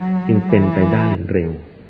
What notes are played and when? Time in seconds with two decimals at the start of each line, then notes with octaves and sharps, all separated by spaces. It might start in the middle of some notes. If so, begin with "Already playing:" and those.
Already playing: F#3
0.49 E3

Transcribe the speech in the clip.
จึงเป็นไปได้เร็ว